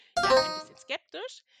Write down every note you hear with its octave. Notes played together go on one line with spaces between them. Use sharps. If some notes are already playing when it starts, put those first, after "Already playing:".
F5
G4
C4
D#4